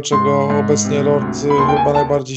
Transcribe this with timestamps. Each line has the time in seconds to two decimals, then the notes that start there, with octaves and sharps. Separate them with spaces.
0.12 G#2 C6
0.50 G#2
0.85 C3
1.21 D2
1.50 B5
1.58 D#2 C6
1.69 G5
1.77 G#5
1.95 A5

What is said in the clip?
czego obecnie Lord e, chyba najbardziej